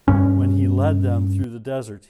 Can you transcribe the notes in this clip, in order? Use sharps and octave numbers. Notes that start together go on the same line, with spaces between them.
G2 C#4